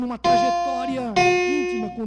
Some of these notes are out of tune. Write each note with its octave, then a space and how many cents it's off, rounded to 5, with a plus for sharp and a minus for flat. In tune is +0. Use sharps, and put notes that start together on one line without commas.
F4 -10
F4 +45